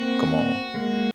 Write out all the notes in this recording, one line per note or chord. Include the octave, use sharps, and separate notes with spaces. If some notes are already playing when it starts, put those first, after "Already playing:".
Already playing: A#3 C4 F#4
G#3 A#3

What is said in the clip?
como,